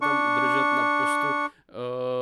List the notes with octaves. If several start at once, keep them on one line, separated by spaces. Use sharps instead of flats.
D4 C#6